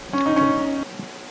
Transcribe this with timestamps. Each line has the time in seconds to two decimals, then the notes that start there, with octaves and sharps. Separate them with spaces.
0.13 C#4
0.26 D#4
0.36 C#4